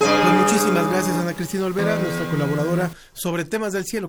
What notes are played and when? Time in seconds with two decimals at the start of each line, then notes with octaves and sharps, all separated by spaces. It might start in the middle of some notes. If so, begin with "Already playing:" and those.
0.01 G2 C#3 G#4
1.79 E2